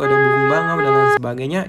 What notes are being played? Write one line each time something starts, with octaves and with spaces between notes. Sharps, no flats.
G#4
G#4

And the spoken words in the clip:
ada burung bangau dan lain sebagainya